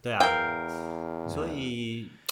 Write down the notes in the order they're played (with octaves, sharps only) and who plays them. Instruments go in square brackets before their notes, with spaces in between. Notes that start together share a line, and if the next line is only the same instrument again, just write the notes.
[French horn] E2 [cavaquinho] A#4 F5 [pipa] G5